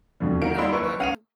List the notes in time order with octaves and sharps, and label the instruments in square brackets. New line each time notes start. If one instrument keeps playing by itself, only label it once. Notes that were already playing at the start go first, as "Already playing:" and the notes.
[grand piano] F2 B2 D3
[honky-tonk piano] D#3 D7 [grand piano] F5 F#5 A#5
[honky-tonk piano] G3 E4 C6 [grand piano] A#3 D#4
[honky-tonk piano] F#1 [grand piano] B4 C#6
[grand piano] C#4 D#7 F7 [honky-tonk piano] F5 F#5